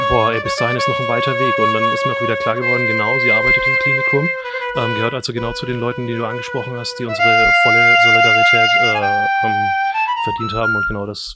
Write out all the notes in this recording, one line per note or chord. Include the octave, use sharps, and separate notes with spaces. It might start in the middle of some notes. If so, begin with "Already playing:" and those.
Already playing: C#5
D5
C#5
D5
C#5
C#5
C5
B4
C5
B4
B4
B4
E5
F5
G#5
G5
A5
B5
A#5
E6
F6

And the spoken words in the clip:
boah, ey, bis dahin ist noch ein weiter Weg. Und dann ist mir auch wieder klar geworden, genau, sie arbeitet im Klinikum, ähm, gehört also genau zu den Leuten, die du angesprochen hast, die unsere volle Solidarität äh, ähm, verdient haben. Und genau das